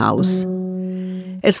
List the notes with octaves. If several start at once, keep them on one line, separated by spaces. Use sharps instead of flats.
F#3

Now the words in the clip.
Haus. Es